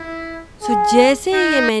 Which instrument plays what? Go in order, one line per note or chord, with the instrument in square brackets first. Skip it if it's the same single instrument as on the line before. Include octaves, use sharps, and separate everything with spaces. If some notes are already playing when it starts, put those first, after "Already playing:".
Already playing: [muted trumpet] E4
[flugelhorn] G#4
[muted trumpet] D#4